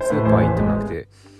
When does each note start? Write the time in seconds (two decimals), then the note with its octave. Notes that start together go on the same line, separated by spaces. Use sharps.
0.01 C5
0.10 A2 B4
0.25 A1 C5
0.41 A1 B4
0.57 G#3